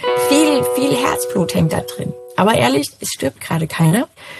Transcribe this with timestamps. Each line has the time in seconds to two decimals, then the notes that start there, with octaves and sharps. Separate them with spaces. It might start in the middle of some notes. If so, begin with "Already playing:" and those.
0.04 F#4 B4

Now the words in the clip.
viel, viel Herzblut hängt da drin. Aber ehrlich, es stirbt gerade keiner